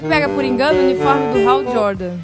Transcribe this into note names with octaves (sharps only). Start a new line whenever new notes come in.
D#3
G2
F#3
D3
G4
B3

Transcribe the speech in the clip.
pega por engano o uniforme do Hal Jordan,